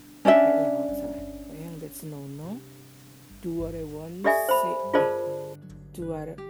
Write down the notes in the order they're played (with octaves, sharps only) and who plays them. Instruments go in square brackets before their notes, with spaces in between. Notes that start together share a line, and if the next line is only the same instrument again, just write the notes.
[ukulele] C#4 D4 D5 E5
[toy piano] G4 A4 D5 E5 G#5
C5 B5
F4 G#4 A#4 C5 D5 A5